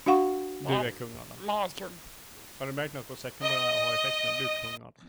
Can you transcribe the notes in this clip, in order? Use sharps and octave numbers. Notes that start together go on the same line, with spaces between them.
D4 F#4 F5 F#5 C#6
D#5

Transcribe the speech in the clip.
du är kung Adam. Man har ett kung. Har du märkt något på säcken börjar ha effekt nu? Du är kung Adam.